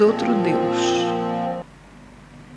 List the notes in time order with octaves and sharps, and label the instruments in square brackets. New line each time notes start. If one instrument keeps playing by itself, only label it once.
[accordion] A#2 F3 C4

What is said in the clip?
outro Deus.